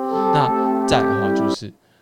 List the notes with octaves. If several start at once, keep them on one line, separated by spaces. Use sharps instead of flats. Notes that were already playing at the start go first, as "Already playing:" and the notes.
Already playing: C4 G4
A4
A3 C4 G4
G4
G3 C4 E4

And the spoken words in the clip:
嗯。那再来的话，就是